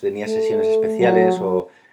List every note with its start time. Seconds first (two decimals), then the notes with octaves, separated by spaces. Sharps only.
0.24 A3
0.99 F#3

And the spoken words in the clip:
¿Tenías sesiones especiales o.?